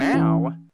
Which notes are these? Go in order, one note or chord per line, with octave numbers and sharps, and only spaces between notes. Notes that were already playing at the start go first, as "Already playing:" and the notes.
Already playing: C#4
E3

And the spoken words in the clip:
now,